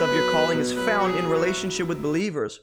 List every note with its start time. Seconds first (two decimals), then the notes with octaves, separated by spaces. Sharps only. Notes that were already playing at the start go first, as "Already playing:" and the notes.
Already playing: B3 B4
0.08 F#3
0.30 B3
0.53 B2
0.76 F#3 B4
0.98 F#3 F#4
1.06 G#4
1.21 F#3
1.27 G#4
1.36 F#4
1.44 E4